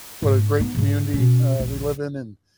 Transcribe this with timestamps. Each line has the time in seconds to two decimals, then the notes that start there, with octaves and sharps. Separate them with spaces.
0.22 G#2
0.60 B3 D#4
0.75 G#2 C#3
1.13 B2 C#4
1.60 A#1 D#2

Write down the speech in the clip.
what a great community uh, we live in, and